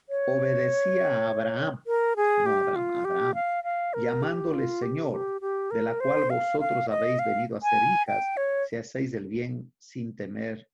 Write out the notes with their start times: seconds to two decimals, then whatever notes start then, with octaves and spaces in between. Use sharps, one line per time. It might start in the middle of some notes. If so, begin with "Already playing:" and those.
0.09 C#5
1.87 A#4
2.16 G#4
2.46 G4
2.76 F4
3.05 G4
3.35 F5
3.64 F5
3.94 A#4
4.23 G4
4.53 F4
4.82 G4
5.12 G4
5.41 G4
5.71 A#4
6.00 C5
6.30 F5
6.60 F5
6.89 D#5
7.19 F5
7.63 G#5
8.07 G5
8.37 C#5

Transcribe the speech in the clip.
obedecía a Abraham, no a Abraham, a Abraham, llamándole Señor, de la cual vosotros habéis venido a ser hijas, si hacéis el bien sin temer